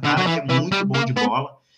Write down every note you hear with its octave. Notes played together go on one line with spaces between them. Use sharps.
D3
F#3
E3
E3
G3
A#3
B3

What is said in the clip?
cara que é muito bom de bola,